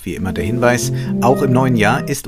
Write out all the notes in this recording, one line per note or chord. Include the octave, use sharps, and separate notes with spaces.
A3
F3
C3
G3
D#5
E3
D#5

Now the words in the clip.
wie immer der Hinweis, auch im neuen Jahr ist